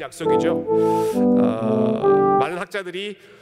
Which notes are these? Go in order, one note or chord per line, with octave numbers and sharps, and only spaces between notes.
G2 E3 G3 B3 A4
A2 E3 A3 A4
G2 G3 B3
B2 A3
E2 D3 G3 G4